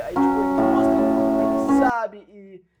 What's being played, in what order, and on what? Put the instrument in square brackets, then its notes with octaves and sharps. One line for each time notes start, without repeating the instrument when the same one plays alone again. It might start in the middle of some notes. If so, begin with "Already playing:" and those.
[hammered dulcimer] F#3 C#4
A2
A2
A3
C#4